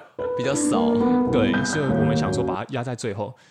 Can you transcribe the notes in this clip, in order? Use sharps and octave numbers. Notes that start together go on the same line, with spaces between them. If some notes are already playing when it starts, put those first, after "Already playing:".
B4
D4
A#3
B3
C2
G6
G6
D#2
F#2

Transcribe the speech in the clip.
比较少。对，所以我们想说把它压在最后，